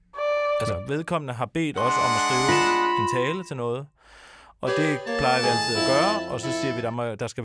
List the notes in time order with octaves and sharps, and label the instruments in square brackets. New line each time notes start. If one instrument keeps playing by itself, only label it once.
[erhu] D5
[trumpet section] G#3 D4 F#5 [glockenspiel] C6
[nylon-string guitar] F4 [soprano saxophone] B5 [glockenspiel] A#6 E7
[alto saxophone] G4 [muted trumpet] G#4 [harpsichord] B4 C#5 D5
[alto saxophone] A#3 [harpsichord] C#5 [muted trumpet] A5
[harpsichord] A2 D#3 G#4
[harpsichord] F2 [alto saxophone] E4
[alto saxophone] E4 [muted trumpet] A4